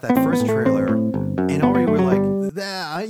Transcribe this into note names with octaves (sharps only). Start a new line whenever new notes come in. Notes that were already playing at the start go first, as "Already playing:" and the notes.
B3
A1 C4
B3
A2
A3
A1 C4
A2
G1
F#2
G1 B3
B3
F#2 A3
F#3
G1 G3